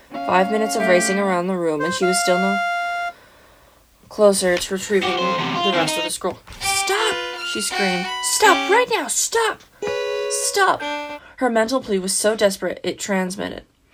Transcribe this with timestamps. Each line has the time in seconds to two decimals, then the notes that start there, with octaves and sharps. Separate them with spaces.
0.10 C#4 F5
0.80 A3 G4
1.80 C5
2.02 F5
5.03 F#4 G4
5.19 F2 C5
5.38 E2 C3
5.56 F4
5.75 D#3 C4
5.88 D#4
6.61 G4 G5
6.97 F4 B4
7.37 F6
7.71 F#4 G5
8.06 B5
8.43 C#4 G4
9.82 G#4 B4 C#5
10.80 D4 G6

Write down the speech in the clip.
Five minutes of racing around the room, and she was still no closer to retrieving the rest of the scroll. Stop! she screamed. Stop right now! Stop! Stop! Her mental plea was so desperate it transmitted.